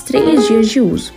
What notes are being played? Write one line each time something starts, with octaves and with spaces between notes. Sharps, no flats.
G#4
A#3
D#4
B3
G#4